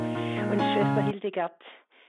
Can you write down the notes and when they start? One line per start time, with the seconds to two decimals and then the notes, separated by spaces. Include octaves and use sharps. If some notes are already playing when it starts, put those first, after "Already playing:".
Already playing: A#2 D#4
0.15 A#2
0.37 G#3
0.59 C#4 G#5
0.81 C#3